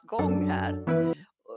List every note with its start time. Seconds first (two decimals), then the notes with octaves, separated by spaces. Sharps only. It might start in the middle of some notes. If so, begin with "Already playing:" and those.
0.19 F#2 F#3 D4 A4
0.87 E3 B3 E4 B4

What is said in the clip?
gång här. Mm.